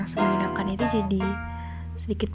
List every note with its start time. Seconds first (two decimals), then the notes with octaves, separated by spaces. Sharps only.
0.17 A#3 B3 D#4 F4 G4 E5
0.79 C#3 C#5 D#5 A5
1.20 A#3 A#4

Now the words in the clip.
yang semenyenangkan itu jadi sedikit